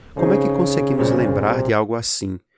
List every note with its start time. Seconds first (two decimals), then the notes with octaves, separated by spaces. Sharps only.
0.17 C#3 F3 C4 D#4 G#4 C5
0.98 C2 A#2 C#3 G#3 C4
1.39 C3